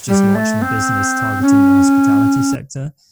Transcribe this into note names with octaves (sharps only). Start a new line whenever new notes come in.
G3
A3
C4
C#4